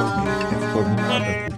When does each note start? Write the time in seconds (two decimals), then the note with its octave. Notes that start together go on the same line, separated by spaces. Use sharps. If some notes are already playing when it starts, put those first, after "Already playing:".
Already playing: G3
0.26 G#3
0.61 G#3
0.97 G#3
1.09 B3
1.20 G#3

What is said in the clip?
alguém formulada por